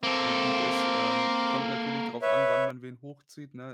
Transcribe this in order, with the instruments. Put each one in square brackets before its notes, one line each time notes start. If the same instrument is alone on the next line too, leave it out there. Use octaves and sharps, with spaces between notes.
[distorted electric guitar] A#3 A4 [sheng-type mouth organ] C4 D6
[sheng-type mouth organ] B4 C#5 E5